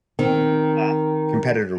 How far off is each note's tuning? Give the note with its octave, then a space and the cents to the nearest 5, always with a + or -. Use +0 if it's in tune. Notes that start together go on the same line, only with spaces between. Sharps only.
D#3 +0 C4 +0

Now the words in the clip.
Huh? Competitor